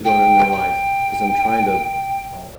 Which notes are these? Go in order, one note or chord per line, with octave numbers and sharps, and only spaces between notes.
G5
G5